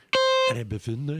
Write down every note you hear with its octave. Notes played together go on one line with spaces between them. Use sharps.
C5